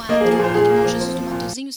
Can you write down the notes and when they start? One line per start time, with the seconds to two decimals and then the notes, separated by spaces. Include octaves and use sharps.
0.09 A#3 D#5
0.21 G#4
0.24 F3
0.33 G#4
0.39 A#2 C5
0.54 A#2 G#4
0.70 A#3
0.85 F3
1.01 C4
1.15 F3
1.31 A#2